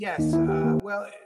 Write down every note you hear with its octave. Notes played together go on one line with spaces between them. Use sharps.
D#2 D#3 A#3 D#4
E4
G4
D#3 A#3